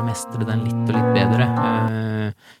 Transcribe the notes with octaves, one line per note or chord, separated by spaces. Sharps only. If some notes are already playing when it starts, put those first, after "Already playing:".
Already playing: A#3 C4
A#2
B3 C#4
C4 D4